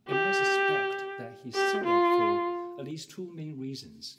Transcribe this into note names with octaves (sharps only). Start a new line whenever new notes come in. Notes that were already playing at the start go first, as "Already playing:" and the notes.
G4
G4
F4